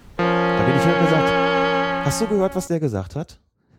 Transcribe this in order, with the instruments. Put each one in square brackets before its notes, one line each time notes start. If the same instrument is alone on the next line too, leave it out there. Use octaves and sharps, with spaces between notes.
[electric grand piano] F3 [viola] C#4 [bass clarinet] A#4